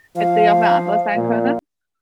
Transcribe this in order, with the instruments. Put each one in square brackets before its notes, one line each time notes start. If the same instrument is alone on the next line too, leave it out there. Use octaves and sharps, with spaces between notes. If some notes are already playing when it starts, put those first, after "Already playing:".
[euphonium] F3 [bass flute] F5
[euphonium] A#2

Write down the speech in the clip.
hätte ja auch wer anderer sein können.